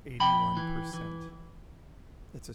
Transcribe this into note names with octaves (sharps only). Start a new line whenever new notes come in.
F2 G5 B5
E3
E3